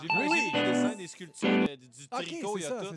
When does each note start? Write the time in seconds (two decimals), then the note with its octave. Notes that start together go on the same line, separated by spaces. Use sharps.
0.10 A5
0.31 A5
0.53 B2 B3 D4
1.42 A2 G3 B3 D4